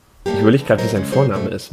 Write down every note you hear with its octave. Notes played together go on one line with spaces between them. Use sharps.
F#3 G3 A3 A#3 G4
E3 D4
F#3 A4 A#4 C5 D#5
C#3 G#3 C#4
F#3 A#3 C#4 G#4 C5 C#5
G#2 B2 A3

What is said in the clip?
ich überlege gerade, wie sein Vorname ist.